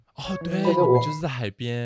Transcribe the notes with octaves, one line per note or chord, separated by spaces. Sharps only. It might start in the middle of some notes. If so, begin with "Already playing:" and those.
C#5
E3
B5
C7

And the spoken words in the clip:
哦，对，就是我就是在海边。